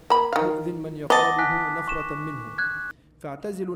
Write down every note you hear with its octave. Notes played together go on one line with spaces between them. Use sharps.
A#3 B5
D#3 F5
B3 D#5 A5 D6
G#5 F#6 B6
C#6 E7
F#6 G#6